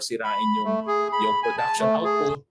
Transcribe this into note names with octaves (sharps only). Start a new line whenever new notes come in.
B5
A3
G#4
B5
G#5
A5
A3
G#4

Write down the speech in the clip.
sirain yung yung production output